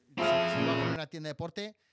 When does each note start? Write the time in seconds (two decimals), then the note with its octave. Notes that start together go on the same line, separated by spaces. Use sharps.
0.18 F3 C4 E4 G#4 F5
0.53 A#2 C#3